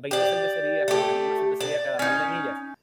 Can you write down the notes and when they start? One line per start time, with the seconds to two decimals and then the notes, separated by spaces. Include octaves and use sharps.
0.11 G4 D5
0.88 A3 G4
1.60 D5
1.99 C#4 D#4